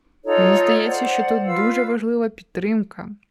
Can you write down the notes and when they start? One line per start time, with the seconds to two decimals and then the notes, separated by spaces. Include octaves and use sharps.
0.25 D#4 F4 A4 C#5
0.84 C5 D5 F#5
1.45 F4 B4 F5 E6